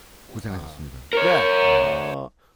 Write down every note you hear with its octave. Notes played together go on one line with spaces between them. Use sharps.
A#4 C#5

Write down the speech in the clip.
고생하셨습니다. 네. 네. 아,